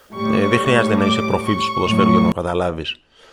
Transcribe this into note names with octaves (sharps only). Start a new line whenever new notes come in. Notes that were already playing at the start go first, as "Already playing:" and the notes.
A2 G3 C#6
D6
C#6
A2 F#3